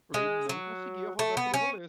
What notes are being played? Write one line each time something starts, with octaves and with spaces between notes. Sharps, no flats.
G#3
F#3
A3
B3
C#4